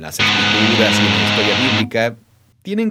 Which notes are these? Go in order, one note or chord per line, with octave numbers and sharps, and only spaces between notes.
G#2 B3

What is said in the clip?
las escrituras y en la historia bíblica tienen